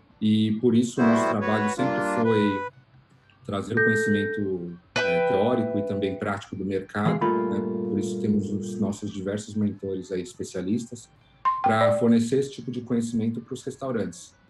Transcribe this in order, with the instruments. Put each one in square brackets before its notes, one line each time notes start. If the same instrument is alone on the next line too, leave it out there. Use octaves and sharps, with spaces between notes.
[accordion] G3 A3 B3 E4 F#4 C5
F#4 B4 C#5
G2 A#3 D4 F4
B4
[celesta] A4 G6 A#6
[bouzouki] B4 E5 G5
[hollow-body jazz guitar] E3 G#3 G#4 F5
G2 A#2 A3 A#3 F4 B5
[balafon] C6
G5
D5